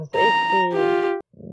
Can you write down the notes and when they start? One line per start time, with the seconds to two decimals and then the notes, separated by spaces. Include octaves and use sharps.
0.16 A#5
0.73 F4 G4